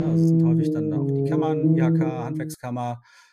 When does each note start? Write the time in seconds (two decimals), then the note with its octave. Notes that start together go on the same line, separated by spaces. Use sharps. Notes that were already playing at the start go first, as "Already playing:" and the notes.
Already playing: E3
0.59 D#3
0.94 C#3
1.29 D#3
1.64 E3
1.99 D#3